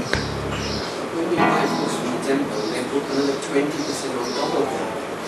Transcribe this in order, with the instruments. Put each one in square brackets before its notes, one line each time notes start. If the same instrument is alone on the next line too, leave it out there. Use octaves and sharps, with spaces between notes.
[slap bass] C#2 G#2
[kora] E3 G#3 A#3 B3
[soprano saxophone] B4
[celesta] A4 F5 G5
[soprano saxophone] A3 [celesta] G5
[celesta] C#5 A5
F5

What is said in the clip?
When we buy books from the temple, they put another 20% on top of that,